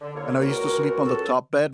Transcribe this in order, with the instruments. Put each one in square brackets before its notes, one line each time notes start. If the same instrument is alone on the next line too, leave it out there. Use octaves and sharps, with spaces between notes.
[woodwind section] D3
C2 A#3 C#5
[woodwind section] C#2 F#4 [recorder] A#4
[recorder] A4